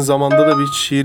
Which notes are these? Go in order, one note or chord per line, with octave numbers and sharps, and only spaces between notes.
D#4
D#6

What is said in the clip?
zamanda da bir şiir